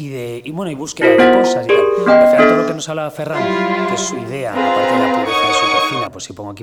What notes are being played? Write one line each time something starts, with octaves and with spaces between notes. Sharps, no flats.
E4 F#4 A#4 C5
B3 F4 C5 F#5 A6
A#5
G4 G#4 A#4 D5
B3 C#4 D#5 G5
B3 D4 A4 E5
F#3 G3 E4 F4
C4 F4 G#4 B4 F5 A#5
D#4 A#4 C#5 F#5 C#6 D#6